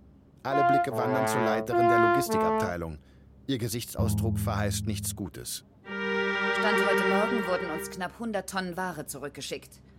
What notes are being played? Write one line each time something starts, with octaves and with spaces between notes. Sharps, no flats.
F4
A2
F4
A3
E2 G#2
G3 G4 A#4